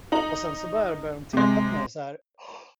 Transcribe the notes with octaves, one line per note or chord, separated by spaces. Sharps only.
D#4 A#5 F#7
C3 G#3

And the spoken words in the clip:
Och sen så började, började de titta på mig så här.